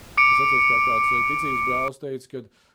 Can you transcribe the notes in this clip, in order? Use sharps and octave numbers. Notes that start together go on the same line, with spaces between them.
D6 C#7 D7